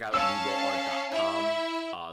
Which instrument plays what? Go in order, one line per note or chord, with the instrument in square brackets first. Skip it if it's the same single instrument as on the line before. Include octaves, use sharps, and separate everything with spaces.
[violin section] C#4 F5 A5 [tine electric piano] E6
[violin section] E4 E5